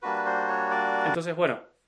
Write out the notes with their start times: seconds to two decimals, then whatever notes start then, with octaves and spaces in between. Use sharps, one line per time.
0.02 G3 A#3 D4 F#4 B4
0.26 C5
0.48 C#5
0.71 D5